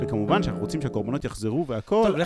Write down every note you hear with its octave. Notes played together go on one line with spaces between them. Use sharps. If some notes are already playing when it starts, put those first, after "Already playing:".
Already playing: D3 A3 D4 G#4
F3 G#3 D4 A4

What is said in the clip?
וכמובן שאנחנו רוצים שהקורבנות יחזרו והכול, אבל...